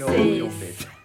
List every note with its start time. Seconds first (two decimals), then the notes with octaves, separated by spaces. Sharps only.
0.07 F2
0.12 F3
0.17 A3
0.22 E3